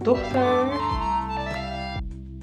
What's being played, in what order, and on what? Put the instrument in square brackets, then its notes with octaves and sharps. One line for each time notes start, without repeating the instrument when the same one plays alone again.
[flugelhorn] G3 [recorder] E5
[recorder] F5
F5
C6
[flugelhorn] A3 [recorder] D6
[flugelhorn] A3 [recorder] C6
[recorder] A#5
C6
A#5
A5
D5
E5
[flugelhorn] G3 [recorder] F5